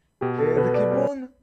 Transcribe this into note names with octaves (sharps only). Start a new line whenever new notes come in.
B2 G4
A4
B2 B4
D5
G3 C5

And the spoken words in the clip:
זה כיוון,